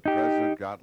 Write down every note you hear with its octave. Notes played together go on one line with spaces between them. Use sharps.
D#4 G4